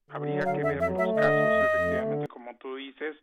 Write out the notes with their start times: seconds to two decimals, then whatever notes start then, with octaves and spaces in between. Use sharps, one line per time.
0.10 D3
0.28 F#3
0.45 D3 F5
0.63 F2 E5
0.80 F#3 E5
0.97 A3 E5
1.15 D3 D#5
1.33 A3
1.50 F2
1.67 F2
1.85 A3
2.02 D3